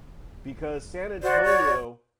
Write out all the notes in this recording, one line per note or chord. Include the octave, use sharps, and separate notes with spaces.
F#4 C5 D5
C#5